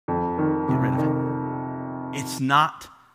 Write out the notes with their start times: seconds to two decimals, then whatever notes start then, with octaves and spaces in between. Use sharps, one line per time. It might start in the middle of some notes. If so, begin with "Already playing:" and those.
0.08 F2
0.38 D#3
0.68 C3
0.98 D#3